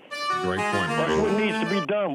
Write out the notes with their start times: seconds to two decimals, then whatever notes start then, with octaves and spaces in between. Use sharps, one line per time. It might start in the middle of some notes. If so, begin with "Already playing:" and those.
0.11 D5
0.30 F#4
0.57 G#3
0.72 F4
0.88 A#3
1.07 D#2
1.24 A3
1.49 A3
1.66 D5